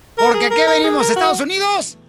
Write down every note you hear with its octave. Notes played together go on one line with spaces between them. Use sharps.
A#4
G#4
A#4
A#4
G#4
A#4
F#4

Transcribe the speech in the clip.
Porque aquí venimos, Estados Unidos.